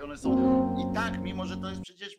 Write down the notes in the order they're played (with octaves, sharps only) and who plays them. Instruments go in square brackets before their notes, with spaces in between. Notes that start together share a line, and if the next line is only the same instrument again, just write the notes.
[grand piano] F#2 F#3 A#3 [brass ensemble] C4